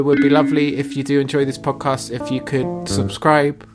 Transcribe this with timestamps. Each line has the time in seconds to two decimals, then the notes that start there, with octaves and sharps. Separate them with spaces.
0.13 C#4 D4
2.20 D4
2.63 F3
2.90 G2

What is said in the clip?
would be lovely if you do enjoy this podcast if you could subscribe